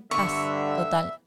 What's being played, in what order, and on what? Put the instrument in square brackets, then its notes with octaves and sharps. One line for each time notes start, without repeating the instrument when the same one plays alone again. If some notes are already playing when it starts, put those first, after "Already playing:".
[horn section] G2 D3 [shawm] E5 [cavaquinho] C#6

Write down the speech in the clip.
paz total.